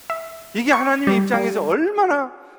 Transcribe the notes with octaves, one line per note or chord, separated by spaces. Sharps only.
E5
C#6
G3
G3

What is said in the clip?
이게 하나님의 입장에서 얼마나